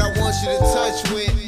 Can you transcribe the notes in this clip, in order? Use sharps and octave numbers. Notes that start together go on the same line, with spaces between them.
A6
G5
C5
D#4 A4 F#5 A5
A6